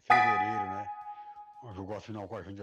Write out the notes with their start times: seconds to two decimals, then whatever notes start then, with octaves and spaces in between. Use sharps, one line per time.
0.10 F#5 G#5 D#6 A6 B6 D7